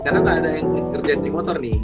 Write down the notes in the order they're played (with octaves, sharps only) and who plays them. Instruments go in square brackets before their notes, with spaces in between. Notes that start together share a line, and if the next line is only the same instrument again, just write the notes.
[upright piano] E2 B2 F#3
E2 B2 F#3
G2 E3 G3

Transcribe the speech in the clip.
Karena nggak ada yang kerja di motor nih.